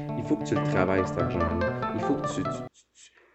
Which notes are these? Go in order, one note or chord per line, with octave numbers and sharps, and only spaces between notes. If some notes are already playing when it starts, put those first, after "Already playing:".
Already playing: D3
A3
A3
D3
D3 D5
A3 F5
A3
D5
D3
B2 E5
A3
D5
A3
C5
B2
A3 A4
F3 G4
D3
D5
D3
B2 E5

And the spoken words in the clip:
Il faut que tu le travailles, cet argent-là. Il faut que tu, tu- tu-